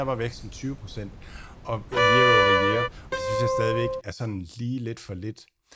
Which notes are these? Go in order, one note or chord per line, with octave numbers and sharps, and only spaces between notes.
B4 D5
C5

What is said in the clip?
var væksten 20 procent og year over year. Og det synes jeg stadigvæk er sådan lige lidt for lidt.